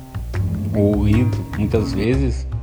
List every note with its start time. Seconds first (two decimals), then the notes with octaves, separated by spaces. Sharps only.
0.40 D1 E2 E3 G#3
0.58 G2 A3 A#3 D4
0.80 F#2 D4
1.04 G#2 C#4
1.50 A1 D2 B2 D3
1.77 B1 A#3 C#4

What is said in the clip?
ou ouvido muitas vezes